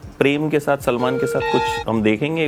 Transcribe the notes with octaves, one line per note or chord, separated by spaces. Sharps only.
A#4
G#5 A5 A#6